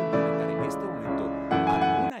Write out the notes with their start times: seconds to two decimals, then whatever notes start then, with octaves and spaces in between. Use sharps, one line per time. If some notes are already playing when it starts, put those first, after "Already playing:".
Already playing: C#3 E3 A3 E4 E5
0.13 C#3 E3 A3 E4 D5
0.58 C#2 C#3 G#3 C#4 E4
1.05 C#2 C#3 G#3 C#4 E4
1.51 F#2 E3 A3 E4 F#5
1.67 G#5
1.81 F#5